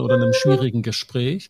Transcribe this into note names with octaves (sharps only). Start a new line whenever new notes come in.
C5
C5
G4